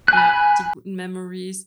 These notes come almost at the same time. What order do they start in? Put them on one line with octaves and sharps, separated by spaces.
F#6 G#5 B5